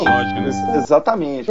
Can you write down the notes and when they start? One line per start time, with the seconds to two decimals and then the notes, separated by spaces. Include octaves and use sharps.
0.06 G2 G5 G6
0.37 G2
0.68 A#3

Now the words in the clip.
tecnológica, né? Ex- Exatamente.